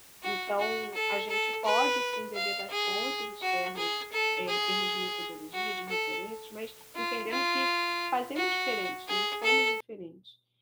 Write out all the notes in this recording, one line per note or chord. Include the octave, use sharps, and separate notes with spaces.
F#4
F#4
A4
A4
B4
F5
G#4
F#4
G#4
A4
G#4
F#4
A4
F4
F4
F#4
G#4
A4